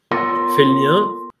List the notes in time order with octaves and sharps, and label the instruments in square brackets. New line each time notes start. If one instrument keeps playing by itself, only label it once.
[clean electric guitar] B3 F4 A4 A#4 C#5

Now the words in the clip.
J'avais fait le lien